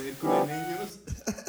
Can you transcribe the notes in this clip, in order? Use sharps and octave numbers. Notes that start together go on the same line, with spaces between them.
F3 G3 B3 C#4 E4 G4
F#5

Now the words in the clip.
Herculaneños.